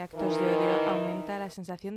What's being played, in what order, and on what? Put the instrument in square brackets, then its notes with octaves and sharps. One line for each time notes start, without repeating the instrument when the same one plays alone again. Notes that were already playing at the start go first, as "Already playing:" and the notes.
[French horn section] D#3 E3 A#4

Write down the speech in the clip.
actos de odio aumenta la sensación